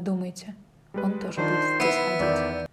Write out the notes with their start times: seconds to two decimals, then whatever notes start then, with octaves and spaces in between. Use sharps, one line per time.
0.94 G3 G#3 B4
1.37 D#3 D4 D#4 F4 C5
1.80 B3 E4 E5
2.19 E2 D#3 D5 G6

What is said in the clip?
думаете– он тоже будет здесь ходить.